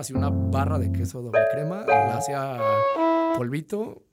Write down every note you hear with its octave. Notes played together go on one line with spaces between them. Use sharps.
F#2 E3 A3 C4
A4 C#5 D5 E5
A4 C#5 F5 F#5 G#5
C#5
E4